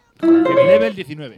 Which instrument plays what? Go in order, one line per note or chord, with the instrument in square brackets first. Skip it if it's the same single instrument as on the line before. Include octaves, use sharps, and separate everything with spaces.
[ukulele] E4
F4
C5
C#5